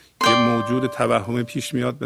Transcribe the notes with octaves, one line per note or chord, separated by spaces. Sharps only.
D5 G5 C6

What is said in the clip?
یه موجود توهمی پیش میاد به